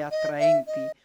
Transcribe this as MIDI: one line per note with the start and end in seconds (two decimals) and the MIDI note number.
0.11 0.28 75
0.40 0.57 76
0.67 0.90 75